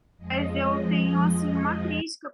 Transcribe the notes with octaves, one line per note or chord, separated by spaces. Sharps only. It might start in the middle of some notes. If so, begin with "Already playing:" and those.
F2 F3 G#3 D#5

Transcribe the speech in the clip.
Mas eu tenho, assim, uma crítica.